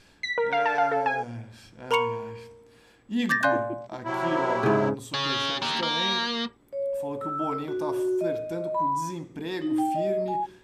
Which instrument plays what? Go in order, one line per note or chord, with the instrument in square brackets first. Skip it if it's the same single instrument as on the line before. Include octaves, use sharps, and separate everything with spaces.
[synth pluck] B6
A#4
F5
A5
F5
A4
G#5
[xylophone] A#4 A#5 B5 C#6 C#7 F7
D6 G6 A6 A#6
D5 F5 G#5 C6 F#6 G6
[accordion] C3 F#3 E4
[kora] G#2 C#3
[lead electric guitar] G#4 C#5
A#3 G4
A#3
[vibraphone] C#5
E6
F#4
D#5
B5
D#4
G5
D#5
G#5